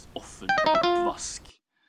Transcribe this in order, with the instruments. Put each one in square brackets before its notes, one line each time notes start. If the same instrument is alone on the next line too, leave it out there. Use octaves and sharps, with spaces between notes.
[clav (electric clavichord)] G5
D#5
D#4
E5
F4